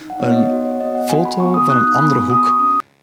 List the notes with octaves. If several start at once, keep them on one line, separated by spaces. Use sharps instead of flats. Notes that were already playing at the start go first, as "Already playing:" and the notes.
Already playing: D#4
F#5
B3 C#5
D#5
F#4 F#5
C#5
B3 D#5
F#5
F#4 G#5
B5
B3 C#6
D#6
D#4 F#6
D#6
G#5
B3 B5
B5
F#4 D#6
C#6
C#4 D#6